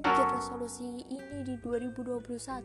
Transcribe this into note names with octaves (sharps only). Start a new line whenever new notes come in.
F#3 C#4 F#4 A4 A#4 C#5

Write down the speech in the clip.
bikin resolusi ini di 2021